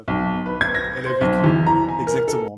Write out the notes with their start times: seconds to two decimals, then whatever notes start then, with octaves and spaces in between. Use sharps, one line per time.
0.08 B1
0.46 B4
0.61 G#6
0.75 A#6
1.06 C5
1.21 B1
1.44 E2
1.67 A#5
1.88 G#5
2.07 A#4
2.28 A4